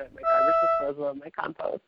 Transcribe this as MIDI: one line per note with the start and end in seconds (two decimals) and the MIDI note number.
0.25 0.81 76